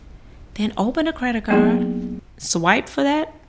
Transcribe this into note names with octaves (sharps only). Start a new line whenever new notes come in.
F#3 A#3 B3 D#4 E4 G#4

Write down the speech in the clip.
then open a credit card, swipe for that